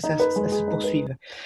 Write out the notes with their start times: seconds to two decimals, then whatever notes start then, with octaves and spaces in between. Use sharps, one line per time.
0.04 D#4
0.20 B4
0.36 G#3
0.52 G#4
0.68 D#4
0.84 B4